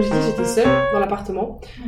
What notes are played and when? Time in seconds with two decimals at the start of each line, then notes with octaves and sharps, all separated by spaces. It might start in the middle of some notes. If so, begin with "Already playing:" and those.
Already playing: C5
0.11 D#3
0.38 A#3
0.64 C3 C#5